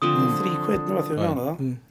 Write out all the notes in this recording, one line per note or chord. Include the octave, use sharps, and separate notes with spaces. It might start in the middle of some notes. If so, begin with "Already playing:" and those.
D3 F3 C4 D#6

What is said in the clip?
Oedd 3 quid nhw fath i mewn oedd o.